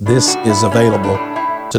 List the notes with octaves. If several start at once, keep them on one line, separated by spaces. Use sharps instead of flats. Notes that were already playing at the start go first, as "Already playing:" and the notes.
A2 D4
G3 F#4
B3 E4
G3 C#4
A2
D4
A2
A2 E4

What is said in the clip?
this is available to